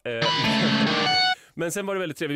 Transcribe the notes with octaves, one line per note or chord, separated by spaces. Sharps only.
D#3 B5
C#2 A3
D3 D#3
F#5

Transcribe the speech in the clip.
Eh, men, men sen var det väldigt trevligt.